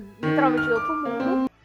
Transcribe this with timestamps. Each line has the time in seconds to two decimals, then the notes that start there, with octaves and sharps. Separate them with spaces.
0.23 D#3
0.57 F6
0.76 D6
1.05 A#3
1.20 C4